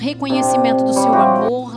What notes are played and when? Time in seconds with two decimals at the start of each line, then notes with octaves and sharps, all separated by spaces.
0.30 C3 D4
0.96 G3 C#5
1.12 F3 E4 F#4 G4